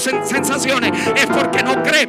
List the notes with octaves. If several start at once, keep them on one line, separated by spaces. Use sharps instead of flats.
G#1 G#4
G2 D3 F3
G#1
G2 D3 F3
A1 A4
A2 E3 F4
A1 G4
G4
E3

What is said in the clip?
sensaciones es porque que no cree.